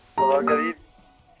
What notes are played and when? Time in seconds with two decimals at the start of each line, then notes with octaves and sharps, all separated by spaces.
0.18 G3 A#5
0.40 A#3
0.47 D#6